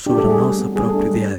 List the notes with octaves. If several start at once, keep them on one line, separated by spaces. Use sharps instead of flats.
D4 G4
A3 A4
G3
G#4
G3
B3
G3 G#4
A3 A4
D4
G#4
G3